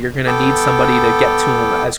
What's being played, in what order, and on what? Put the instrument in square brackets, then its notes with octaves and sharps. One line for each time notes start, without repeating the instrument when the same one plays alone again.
[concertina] B3 A4 G5 D6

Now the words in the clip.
you're going to need somebody to get to him as